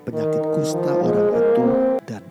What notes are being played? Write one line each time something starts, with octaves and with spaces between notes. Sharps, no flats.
D#3
D#3
F3
G#3
A#3
C4